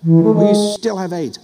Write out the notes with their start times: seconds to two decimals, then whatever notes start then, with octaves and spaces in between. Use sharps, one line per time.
0.03 E3
0.23 A3
0.34 G#3